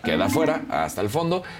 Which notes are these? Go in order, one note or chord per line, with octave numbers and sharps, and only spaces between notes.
A#3
D4
C4
D#4
C#4